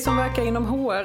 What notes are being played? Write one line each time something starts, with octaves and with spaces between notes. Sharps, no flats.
B1 C5 A#5 D6